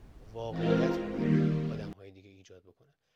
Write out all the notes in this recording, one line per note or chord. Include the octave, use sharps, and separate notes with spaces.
E3 G#3 C4 F4 A#4
D#3 G3 A#3